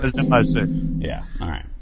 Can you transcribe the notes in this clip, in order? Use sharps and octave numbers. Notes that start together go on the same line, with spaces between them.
D#3 E3 G3 G#3 B3 C4